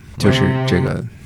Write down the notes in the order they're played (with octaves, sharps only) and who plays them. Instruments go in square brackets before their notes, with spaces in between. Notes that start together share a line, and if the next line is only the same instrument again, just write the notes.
[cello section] C3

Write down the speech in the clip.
就是这个